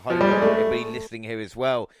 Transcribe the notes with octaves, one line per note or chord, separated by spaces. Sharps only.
F3
G3
G#3
A3